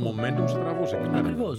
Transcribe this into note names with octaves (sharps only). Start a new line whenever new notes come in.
B2 A3 D4 D5 F#5
C#5 E5
F#4
C#5 E5
A2 E3 B3 D4 B4 D5